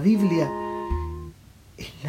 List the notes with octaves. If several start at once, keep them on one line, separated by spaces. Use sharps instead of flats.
G#3 F4 A#5
D#2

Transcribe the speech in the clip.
Biblia, el